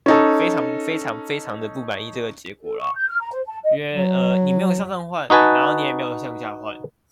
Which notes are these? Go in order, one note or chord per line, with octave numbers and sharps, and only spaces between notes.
C#4 D#4 A4
A4
C#6
G6
F6
A#5
C5
A5
D#5
F#3
D#4 F#4 B4 G#5 A5